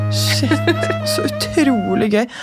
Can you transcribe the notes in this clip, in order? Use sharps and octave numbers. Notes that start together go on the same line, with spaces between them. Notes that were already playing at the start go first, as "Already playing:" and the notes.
Already playing: G#2 D#5
E5
E5
D#5
D#5
F5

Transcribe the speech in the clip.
Shit, så utrolig gøy.